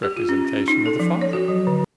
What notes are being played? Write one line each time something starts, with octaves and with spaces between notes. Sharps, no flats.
G4
F4
C#4
C#4
D#4
A4
F3
C#5
F#4
F#3
D3